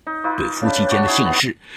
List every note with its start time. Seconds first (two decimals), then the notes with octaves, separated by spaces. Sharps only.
0.07 D#4
0.24 D#4 F4 B4 D6
0.62 C#3 D4 A4 B4
0.87 F#4 D5 G5
1.06 D#4 E4 G#4 C#6
1.24 B3 A4 A#5